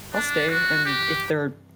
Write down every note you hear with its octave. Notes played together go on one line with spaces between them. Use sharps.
D4
F#4
G4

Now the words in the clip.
I'll stay, and if they're